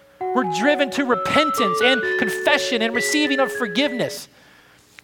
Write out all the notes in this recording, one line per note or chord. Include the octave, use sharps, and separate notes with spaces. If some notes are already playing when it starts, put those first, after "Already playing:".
Already playing: C#5
F#4 F#5
G#5
C#5 F#5
C#5 E6
E6
A4 D6
F#6
F#4 A6
C#5
G#4 B6
A6
G#4
G#6
D5 B6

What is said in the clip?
We're driven to repentance and confession and receiving of forgiveness.